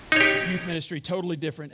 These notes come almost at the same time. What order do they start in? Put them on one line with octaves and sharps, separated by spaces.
D#4 C#5 G4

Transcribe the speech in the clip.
youth ministry totally different.